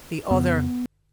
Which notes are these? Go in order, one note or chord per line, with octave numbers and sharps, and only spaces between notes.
F2 C#3 B3